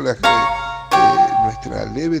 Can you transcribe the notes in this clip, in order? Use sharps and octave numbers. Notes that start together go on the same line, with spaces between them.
C#5 F5 A#5 C#6
G4 C#5 G5